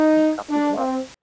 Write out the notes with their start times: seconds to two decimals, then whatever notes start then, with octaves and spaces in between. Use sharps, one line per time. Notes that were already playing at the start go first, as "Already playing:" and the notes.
Already playing: D#4
0.50 D4
0.78 C4